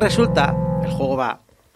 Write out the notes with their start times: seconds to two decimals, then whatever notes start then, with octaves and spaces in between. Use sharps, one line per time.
0.01 F#1 B1 E3 F3 G3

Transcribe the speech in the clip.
resulta, el juego va,